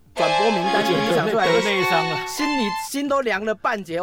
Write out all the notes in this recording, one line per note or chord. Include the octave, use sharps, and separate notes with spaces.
C5 D5 E5 G#5 A5
C#4 F4 G#4 G#6
A#4 C5 B5 C#6 A#6
F#4 A5 A#6
A5 C6 C7